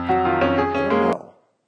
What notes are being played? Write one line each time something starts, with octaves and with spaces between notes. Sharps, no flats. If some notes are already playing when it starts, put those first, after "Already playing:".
Already playing: F2
F#3 F#4
D#3 F4
F2 C#4
G#4
C#4
G#3 A#3